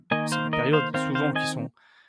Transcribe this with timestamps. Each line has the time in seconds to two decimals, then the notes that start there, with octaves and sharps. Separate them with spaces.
0.11 D#3 A#3 D#5 G#5
0.32 C5 F5
0.53 A#4 D#5
0.73 C5 F5
0.94 D#3 C4 C5 F5
1.15 C5 F5
1.35 D#5 G#5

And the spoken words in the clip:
c'est des périodes souvent qui sont